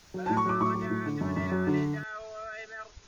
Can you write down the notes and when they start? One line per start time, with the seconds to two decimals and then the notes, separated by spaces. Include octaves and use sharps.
0.14 F#3
0.26 A2 A5
0.37 C#6
0.46 F#3 D6
0.60 A2 C#6
0.75 F#3
0.90 A2
1.06 D3
1.21 F#2
1.37 F#2
1.52 F#3
1.67 D3